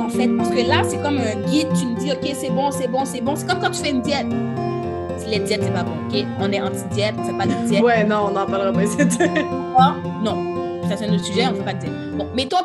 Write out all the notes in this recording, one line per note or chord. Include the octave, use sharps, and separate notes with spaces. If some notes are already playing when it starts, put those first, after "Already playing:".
Already playing: A#3
G3
F4
G2
G4
C4
F3
F3
G4
C4
F3
F3
A#3
C3
F4
F2
A#3
C3
F4
F2
C4
G3
A#2
A#2
C4
G3
A#2
A#2
F4
A#3
F3
F3
F4
A#3
F3
F3
F4
C4
F3
F3
F4
C4
F3
F3
G3
C3
D4
F2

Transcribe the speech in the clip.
en fait? Parce que là, c'est comme un guide, tu me dis, OK, c'est bon, c'est bon, c'est bon. C'est comme quand tu fais une diète. Les diètes, c'est pas bon, OK? On est anti-diète, on fait pas de diète. ouais, non, on n'en parlera pas. non, c'est un autre sujet, on fait pas de diète. Bon, mettons